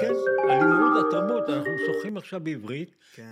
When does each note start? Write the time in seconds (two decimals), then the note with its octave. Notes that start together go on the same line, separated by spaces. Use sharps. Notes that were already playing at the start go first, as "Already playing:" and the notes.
Already playing: C5 D5
0.09 G4
0.27 C5 G6
0.38 G#5
0.44 G4
0.50 G5
0.61 D#4 F6
0.72 D#6
0.79 D#4 D6
0.92 A#4 D#6
1.14 D5
1.31 D5
1.48 D4
1.65 G4 A#6
1.83 A#4